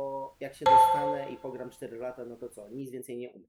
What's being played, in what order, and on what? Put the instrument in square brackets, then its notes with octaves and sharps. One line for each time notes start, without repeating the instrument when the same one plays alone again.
[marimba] C5 A5